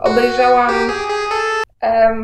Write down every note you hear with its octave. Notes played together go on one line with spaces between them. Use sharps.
F#4
G4
G#4
G#4
A4